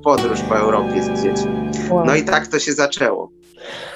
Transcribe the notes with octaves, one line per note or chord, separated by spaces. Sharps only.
D2 B2 G3 F#4 G4 G#5